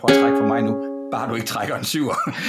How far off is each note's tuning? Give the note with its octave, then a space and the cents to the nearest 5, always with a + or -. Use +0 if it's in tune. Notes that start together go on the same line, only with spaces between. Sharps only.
C#4 +0 G#4 -20 F#5 +0